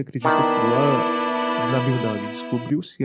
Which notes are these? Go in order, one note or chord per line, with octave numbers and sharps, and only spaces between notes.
D#3 B3 D4 E4